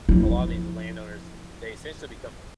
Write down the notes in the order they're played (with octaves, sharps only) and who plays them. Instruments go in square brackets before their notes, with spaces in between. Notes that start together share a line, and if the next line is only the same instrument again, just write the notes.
[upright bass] F3 E4